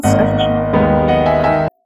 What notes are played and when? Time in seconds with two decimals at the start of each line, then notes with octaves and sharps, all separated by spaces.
0.03 G#1 G#2 D#3 A#3 D#5 F#5
0.38 D#5 F#5
0.73 D#2 D#3 G#3 B3
1.08 D#5 F#5
1.26 E5 G#5
1.44 D#3 E5 G#5